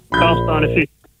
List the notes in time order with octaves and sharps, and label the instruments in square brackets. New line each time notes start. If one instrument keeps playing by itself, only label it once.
[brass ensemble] A#1 [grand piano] B5 G6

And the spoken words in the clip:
ráðstafanir fyrst.